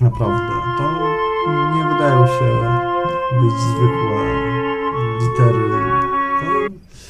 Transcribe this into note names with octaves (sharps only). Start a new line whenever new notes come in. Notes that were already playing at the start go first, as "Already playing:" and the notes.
B5
F4 C6
F4
A4
F4
F4
C5
F4
C5
C#4 C6
A4
C#4
A4
C6
A4 C#6
F#4
C#4
C#4
G#4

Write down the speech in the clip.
naprawdę. To nie wydają się być zwykłe litery. To...